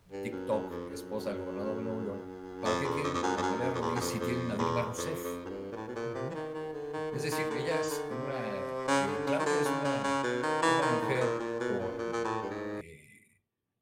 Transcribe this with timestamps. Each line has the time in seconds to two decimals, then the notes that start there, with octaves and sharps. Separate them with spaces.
0.12 G2
0.32 F#2
0.51 F#2
0.69 F2
0.90 F#2
2.65 F2
2.84 E2
3.04 F2
3.14 F2
3.23 F#2
3.37 F2
3.43 F#2
3.61 F#2
3.74 F2
3.82 E2
3.95 F#2
4.01 F2
4.20 F2
4.59 E2
4.98 F2
5.24 F2
5.46 F#2
5.49 G2
5.72 A#2
5.76 A2
5.88 B2
5.96 A#2
6.15 C3
6.30 E3
6.35 D#3
6.54 D#3
6.73 D3
6.93 D#3
7.12 D3
7.32 D#3
7.51 D3
7.70 D#3
7.90 D3
8.10 C3
8.88 C#3
9.07 D3
9.27 C#3
9.39 D#3
9.46 D3
9.65 C#3
9.85 C#3
10.04 C#3
10.23 B2
10.43 D#3
10.62 E3
10.82 D#3
11.02 A2
11.14 B2
11.21 A#2
11.40 A#2
11.60 B2
11.80 A#2
11.98 A#2
12.13 A#2
12.24 A2
12.42 G2
12.51 G#2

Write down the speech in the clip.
TikTok, esposa del gobernador de Nuevo León, ¿para qué quieren a María Rodríguez si tienen a Dilma Rousseff? Es decir, ella es una, eh, Claudia es una, una mujer con, eh,